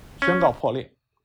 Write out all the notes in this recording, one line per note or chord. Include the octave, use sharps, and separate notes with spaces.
C#4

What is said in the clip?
宣告破裂，